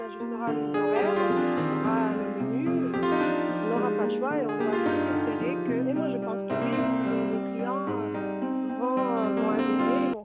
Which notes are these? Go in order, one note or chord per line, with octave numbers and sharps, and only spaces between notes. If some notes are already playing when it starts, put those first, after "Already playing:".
Already playing: F4 G4
A#3
D3
D4 G#4
G4
G3
F4
F2
D4
D#3 C4
F2
G3
C3
F2
F2 G4
F4
D#4
F3 D4
F3
G#3
A#3
D3
G#4
A#3 G4
F4
G2 D#4
D3
F3
C3
G3
G3
C2 C4
A#3
C4
C2
G3
G3
G3
G#2
G3 D#4
C4
C4
G3 C4
C4
G3
A#3
D3
C4
G3 F4